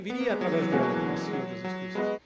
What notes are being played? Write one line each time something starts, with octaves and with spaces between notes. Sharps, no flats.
B3
A#3
G#3
F#3
E3
F#3
B2 G#3 A#3 C#4 F#4
F#3
E3
G#3
F#3
F#3
G#3 B3 F#4 B4 D#5